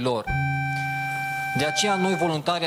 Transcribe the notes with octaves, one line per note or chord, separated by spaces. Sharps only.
E2 C#3 G5